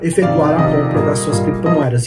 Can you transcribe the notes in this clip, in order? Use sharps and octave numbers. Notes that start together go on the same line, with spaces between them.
F2 C3 D#3 D5 F5
F2 C3 D#3 D#5
A#2 G3 A#3
A#2 G3 A#3
F3 A#3 D#5